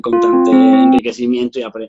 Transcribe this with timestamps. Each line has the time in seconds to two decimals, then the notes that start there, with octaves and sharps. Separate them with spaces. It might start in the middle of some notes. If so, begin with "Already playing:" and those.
0.13 F4
0.33 C4
0.52 C4
0.73 C4